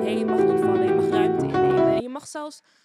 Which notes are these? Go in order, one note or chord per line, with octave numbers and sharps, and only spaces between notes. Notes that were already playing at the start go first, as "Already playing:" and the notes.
Already playing: A2 A3 F#4 G4 B4
A3
F#4
E3 G4
F#4
A2 F#4
F#4
E3 G4
E3 F#4
C#2
F#4
C#2
F#4
E4